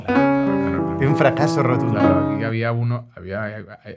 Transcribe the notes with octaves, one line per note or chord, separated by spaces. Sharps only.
B3
C#3 C#4
G3
E3
E3
E3
C#3
C#4
C#3 D#4